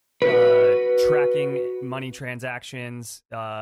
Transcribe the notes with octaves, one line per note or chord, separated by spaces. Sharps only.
F#4 B4